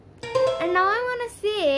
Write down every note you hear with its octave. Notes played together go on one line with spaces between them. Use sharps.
A#4
C5
E5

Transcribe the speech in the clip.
and now i'm gonna say